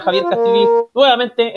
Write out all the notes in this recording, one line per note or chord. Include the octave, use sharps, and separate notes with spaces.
E4
C5
F4
A#3